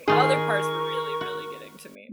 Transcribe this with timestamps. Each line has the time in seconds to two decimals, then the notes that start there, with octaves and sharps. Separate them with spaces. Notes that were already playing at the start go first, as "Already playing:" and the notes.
0.08 D#3 D#4 F4 G#4 A#4 C#6
1.21 F#4